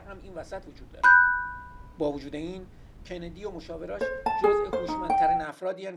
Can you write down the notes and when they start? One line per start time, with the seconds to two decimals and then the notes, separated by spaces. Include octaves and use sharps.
1.04 B5 F#6 G6
4.01 C5
4.26 A5
4.44 G#4
4.73 C5
4.88 D#4
5.10 G5